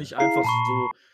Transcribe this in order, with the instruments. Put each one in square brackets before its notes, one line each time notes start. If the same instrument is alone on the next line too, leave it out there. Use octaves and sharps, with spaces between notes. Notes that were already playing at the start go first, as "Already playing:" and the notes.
[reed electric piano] E4 G#4 F5 [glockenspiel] A#5 C7
[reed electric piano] A#2 [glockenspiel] A5 B5 C#6